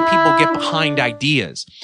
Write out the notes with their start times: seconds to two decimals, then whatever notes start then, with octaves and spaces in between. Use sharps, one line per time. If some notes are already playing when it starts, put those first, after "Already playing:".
Already playing: E4
0.52 D4